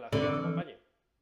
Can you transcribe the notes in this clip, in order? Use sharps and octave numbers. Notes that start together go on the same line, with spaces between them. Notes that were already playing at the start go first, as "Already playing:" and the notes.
D3 C4
D4
E3
F3